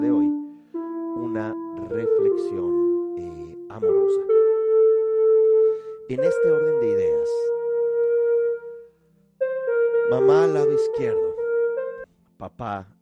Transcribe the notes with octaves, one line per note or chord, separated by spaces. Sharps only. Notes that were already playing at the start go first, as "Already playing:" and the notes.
Already playing: D4
E4
A#4
A4
G4
F4
A4
G4
A4
C5
A#4
C5
A#4
A#4
G4
G4
A4
A#4
A4
A#4
C5